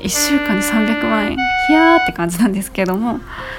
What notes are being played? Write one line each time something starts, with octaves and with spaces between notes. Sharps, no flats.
D4
F#5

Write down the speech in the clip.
1週間で300万円。ひやーって感じなんですけども。